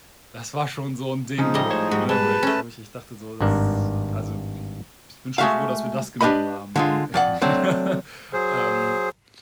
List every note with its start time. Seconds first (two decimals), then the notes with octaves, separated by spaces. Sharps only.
1.39 C#3 F3 G#3 C#4 D#4
1.54 A2 G3 D#5
1.71 C5 C#5
1.91 G#2 G3 F#4
2.09 G#3 B4 A5
2.43 A3 C#4
3.41 G#1 G2 D4 A#4
5.38 G#3 A3 F#4 E5 F5
6.21 D4 G4 B4 D#5 B5
6.76 D3 G#3 F4
7.14 F2 D5 F#5
7.42 F#3 A3 C4 D4
8.33 F#3 G#4 C5